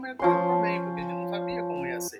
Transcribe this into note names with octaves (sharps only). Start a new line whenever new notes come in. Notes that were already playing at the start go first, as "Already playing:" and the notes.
F3 C#4 C6